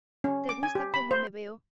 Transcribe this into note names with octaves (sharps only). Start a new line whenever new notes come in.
C#4
D6
G#5
G4
B5
C5